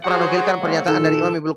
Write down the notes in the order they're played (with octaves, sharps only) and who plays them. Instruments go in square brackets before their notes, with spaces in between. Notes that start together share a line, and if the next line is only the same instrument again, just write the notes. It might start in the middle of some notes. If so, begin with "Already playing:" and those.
[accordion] F#4 G#4 C5 [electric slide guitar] C#5 F#5
[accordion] G#3 A#3 C4
[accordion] A#2 [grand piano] D#3 [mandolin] A4